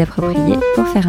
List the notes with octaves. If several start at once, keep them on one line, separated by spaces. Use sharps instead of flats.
F3
D4
C4
B4
F4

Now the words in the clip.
approprier pour faire